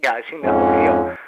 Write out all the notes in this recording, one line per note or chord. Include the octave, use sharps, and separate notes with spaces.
F2 G#2 C#4